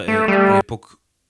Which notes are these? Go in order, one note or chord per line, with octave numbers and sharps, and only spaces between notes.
A3
G3